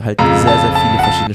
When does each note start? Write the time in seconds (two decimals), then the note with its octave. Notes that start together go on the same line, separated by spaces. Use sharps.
0.19 F2 C#3 F3 A#5
0.47 A5
0.75 A5
0.99 F#5
1.03 A5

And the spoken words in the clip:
halt sehr, sehr viele verschiedene